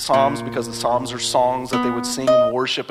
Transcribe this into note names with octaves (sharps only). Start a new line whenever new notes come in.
A#2
B3
D#5